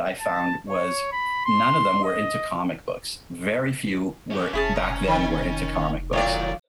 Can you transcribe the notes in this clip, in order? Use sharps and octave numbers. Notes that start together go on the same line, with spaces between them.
A5
C#5
B5
C6
D#5
C#4 G4
F1 C#4 E4 G#4 A5
A#5
D#3
A2 D#3 F#3 F4 C#5 D5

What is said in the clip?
i found was none of them were into comic books. Very few were back then were into comic books.